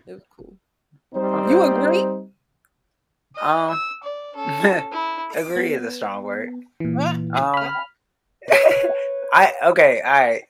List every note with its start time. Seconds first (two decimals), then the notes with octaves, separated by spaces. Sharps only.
1.15 G3 C4 D#4 C5
3.36 D#5
3.70 E6
4.03 D5
4.34 C#4 A4
4.92 E4
5.56 B3
6.80 A#2 E3
7.54 B5 F6
8.48 B4 C#5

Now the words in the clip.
It was cool. Okay. You agree? Um, agree is a strong word. Um, I okay, all right.